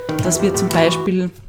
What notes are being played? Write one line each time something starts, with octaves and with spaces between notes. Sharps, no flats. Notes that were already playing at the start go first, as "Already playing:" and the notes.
Already playing: B4
D#3
E2 E3
F#4
F2 F3 G4
A2 A3
E2 E3 F#4
E3